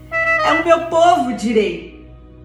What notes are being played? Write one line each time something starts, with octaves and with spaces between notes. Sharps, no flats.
E5
E5
D#5
E5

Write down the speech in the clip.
É o meu povo, direi.